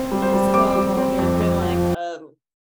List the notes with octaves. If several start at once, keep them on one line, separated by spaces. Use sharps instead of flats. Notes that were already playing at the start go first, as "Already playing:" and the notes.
Already playing: C4 C5
G3
C5
G3
C4 D6
G3
C4
F2
F2
F3